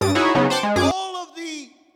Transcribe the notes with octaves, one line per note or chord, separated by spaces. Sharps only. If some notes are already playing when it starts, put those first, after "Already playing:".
G2 D#6 A6 D7
D#4 E4 F#4 G#4 C#5
C#3 F#3 B3 D#4
C5 F#5 G5 A5 C6 D6
G#3
F#2 G#4 D6